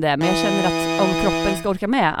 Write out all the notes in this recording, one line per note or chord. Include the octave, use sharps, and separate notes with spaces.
E3 D#6